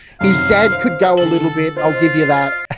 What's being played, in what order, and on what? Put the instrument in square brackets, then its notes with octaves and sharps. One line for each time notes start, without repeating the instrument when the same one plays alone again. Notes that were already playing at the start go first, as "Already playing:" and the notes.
[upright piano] F#2 C3 D#3 [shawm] F5
[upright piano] C5
[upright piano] D3 F#7 [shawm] A4
[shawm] F4 [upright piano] C5 D#5
[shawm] F5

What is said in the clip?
His dad could go a little bit. I'll give you that.